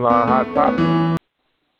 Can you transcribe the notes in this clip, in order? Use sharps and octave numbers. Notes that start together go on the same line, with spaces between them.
B3
A3
C#4
B3
E3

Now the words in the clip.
line Hot Topic.